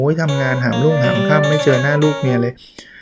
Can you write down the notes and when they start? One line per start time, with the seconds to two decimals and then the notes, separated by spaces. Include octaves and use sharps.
0.23 A#4
0.28 C#4 B4
0.58 C#5
0.73 A#3
0.87 D5
1.04 F#3
1.15 G3
1.44 C#4
1.52 D4
1.59 C#4
1.66 D5
1.73 C#4
1.78 C#5
1.90 B4
2.01 C#4 A#4
2.24 G4